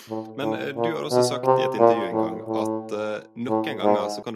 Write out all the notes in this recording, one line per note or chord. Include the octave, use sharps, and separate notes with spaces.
A2
A2
A#2
B2
C3
A#2
A2
A2
A2
G#2